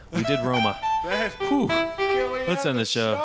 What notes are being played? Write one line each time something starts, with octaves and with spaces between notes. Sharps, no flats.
E5
G5
A5
B4
G4
E4
G4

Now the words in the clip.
We did Roma. Man, Whew. Let's end end the show.